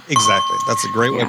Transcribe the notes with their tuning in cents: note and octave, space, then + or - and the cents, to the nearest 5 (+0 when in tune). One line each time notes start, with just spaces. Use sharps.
C#6 -45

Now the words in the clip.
Exactly, that's a great way Yeah.